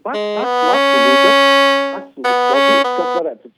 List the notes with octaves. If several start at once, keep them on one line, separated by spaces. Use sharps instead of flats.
G#3
B3
C#4
B3
C#4
B3